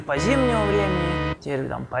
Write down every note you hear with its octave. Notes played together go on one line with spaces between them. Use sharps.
D2 D#4 B4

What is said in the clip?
по зимнему времени, теперь там по